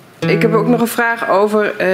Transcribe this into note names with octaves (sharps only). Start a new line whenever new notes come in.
E3